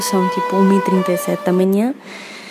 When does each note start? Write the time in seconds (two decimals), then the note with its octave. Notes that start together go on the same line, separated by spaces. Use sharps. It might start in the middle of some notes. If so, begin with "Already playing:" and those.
Already playing: B4
0.97 D5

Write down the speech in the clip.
São tipo 1h37 da manhã.